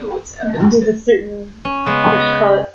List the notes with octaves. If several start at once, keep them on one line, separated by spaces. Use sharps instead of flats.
C#4
C#3 G#3 B3